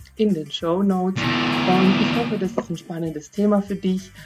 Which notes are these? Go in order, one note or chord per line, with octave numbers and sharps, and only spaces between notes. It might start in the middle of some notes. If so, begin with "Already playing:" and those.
E2 D3